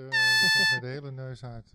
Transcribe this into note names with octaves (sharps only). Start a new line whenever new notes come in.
A5